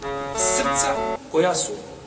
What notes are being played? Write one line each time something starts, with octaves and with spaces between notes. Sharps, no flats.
C#3
F#3 A3
C#3
F#3 A3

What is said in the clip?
Srca koja su